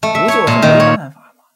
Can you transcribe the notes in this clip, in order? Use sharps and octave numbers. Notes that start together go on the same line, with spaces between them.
A3
E5
C#5
A#2
D#3
C#5